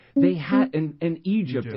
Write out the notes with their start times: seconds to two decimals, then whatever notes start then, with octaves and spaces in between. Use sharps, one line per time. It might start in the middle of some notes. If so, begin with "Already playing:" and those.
0.17 C#4
0.52 C4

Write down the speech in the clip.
they had in, in Egypt, Egypt.